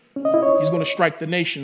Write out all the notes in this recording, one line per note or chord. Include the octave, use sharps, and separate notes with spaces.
C#4
D#5
E4
C#5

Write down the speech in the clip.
He's going to strike the nation.